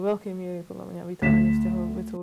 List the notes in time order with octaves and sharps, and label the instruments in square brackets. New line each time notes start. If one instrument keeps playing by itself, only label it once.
[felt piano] D2 B6 E7 [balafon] A3